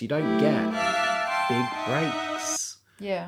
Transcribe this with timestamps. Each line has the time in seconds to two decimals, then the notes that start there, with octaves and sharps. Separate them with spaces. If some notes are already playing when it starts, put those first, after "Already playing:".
0.19 F#3 A3 E4 G4 B4
0.73 E5 F5 A5 D6 E6 F#6
1.26 G5 A5 C6
1.72 D#4 D#5 E5 F#5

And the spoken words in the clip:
You don't get big breaks yeah.